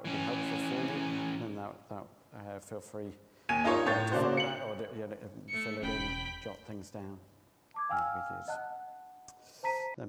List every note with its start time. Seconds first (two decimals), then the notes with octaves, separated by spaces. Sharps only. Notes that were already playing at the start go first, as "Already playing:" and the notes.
0.05 E3 C#4
3.49 D#2 G#5 G#6 D#7
3.64 D#4 F4 A#4 C#5
3.86 A2 C#5 G6 A6
4.12 C#3 A#3 D4 F#4 C5
4.37 C#7 F#7
5.49 A3 C#7
5.82 E1 C#4 G5 B5
7.74 A5 D6 G#6
7.89 F5 G5 G#5 E6 F6
8.48 D#5 F#5 A5 F#6
9.63 C5 A5 A#5 B6 D#7